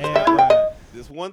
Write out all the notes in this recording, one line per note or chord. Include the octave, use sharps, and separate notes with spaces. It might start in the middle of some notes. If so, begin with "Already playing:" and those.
C5
E5
E4
G5
D#5